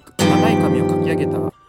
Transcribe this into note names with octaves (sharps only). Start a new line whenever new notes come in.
E2 G2 D#3 F3 G4 G5